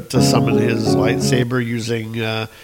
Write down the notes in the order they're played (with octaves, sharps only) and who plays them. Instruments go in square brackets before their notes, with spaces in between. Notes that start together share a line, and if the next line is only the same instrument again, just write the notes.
[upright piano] F2 C#3 G#3 B3
B2 G#3 C#4 G#4
F2 C#3 G#3 C#4 F#4
C#3 G#3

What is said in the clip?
to summon his lightsaber using uh,